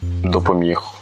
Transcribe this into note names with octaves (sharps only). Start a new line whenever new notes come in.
F2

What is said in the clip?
допоміг.